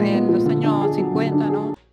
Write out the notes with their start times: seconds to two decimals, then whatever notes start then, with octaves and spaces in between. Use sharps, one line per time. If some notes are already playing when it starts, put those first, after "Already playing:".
Already playing: A#2 F3 G#3
0.12 B3
0.28 F3
0.46 D3
0.64 D4
0.81 G#4
0.98 F#3
1.14 D3
1.32 D4
1.49 G#4